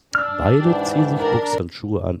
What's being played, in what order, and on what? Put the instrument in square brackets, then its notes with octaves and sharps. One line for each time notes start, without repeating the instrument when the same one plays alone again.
[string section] D4 [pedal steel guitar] E6 F6
[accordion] G#2 E3 G4
[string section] D4 A#4